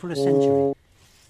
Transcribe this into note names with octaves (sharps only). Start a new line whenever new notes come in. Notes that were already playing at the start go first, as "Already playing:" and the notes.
C#3